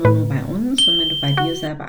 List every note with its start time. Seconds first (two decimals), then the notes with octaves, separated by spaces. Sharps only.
0.05 A2 B4
0.78 G7
1.37 F#4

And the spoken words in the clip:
wir nur bei uns. Und wenn du bei dir selber